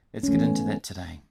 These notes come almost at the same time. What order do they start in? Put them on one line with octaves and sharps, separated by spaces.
C#4 A3 E3 B3